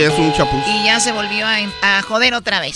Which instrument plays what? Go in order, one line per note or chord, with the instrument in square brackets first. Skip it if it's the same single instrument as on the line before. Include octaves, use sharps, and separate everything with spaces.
[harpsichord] D3 [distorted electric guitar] B4 C5 [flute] G#5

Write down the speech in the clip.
Sí, es un chapuz. Y ya se volvió a, joder otra vez.